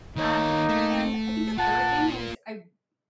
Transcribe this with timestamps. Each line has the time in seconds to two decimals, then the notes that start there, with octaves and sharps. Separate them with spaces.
0.16 D#3 A#3 D#4 C#5
0.69 A3
1.58 A#3 F4 F#5 A5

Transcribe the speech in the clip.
Um, and I think the third thing is I